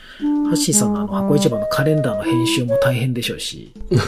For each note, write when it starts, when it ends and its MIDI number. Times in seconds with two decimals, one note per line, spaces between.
0.22 0.63 62
0.72 1.05 56
1.10 1.50 55
1.51 2.23 75
2.24 2.58 64
2.69 2.89 73